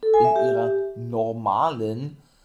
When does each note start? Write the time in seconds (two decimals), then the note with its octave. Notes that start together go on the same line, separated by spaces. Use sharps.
0.03 A4
0.14 G#5
0.25 E5
0.36 G4